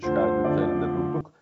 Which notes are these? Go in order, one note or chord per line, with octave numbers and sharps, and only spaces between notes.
D2 D3 F3 C5
D3 F3 D5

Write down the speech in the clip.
çıkardığı üzerinde durduk